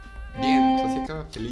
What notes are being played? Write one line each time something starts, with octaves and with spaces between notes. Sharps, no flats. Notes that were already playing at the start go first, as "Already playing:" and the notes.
C4